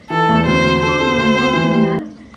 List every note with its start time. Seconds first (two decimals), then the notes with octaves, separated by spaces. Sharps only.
0.10 E3 A4
0.29 E2
0.46 D2 C5
0.65 D2
0.82 A4 C5
1.00 A4
1.18 D2
1.36 C4
1.53 E3
1.71 G3